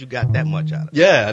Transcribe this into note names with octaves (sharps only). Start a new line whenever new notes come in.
B2
A2
D#3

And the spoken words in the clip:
you got that much out of it. yeah,